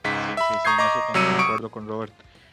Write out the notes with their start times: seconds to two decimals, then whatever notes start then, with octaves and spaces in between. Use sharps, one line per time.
0.04 C#2 G#2 B6
0.37 E5 B5
0.65 A#5 C#6 D#6 G6 G#6 C7
0.78 D#5 A#5 C#6 D6
1.14 C2 F#3 E6 C#7 D#7
1.39 C#6 D#6 C#7 D7